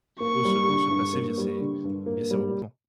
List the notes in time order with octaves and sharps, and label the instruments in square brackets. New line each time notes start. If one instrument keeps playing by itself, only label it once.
[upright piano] A#3 [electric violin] C#6
[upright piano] G3
D3
G2
A#3
G3
D3
G2
A#3
G3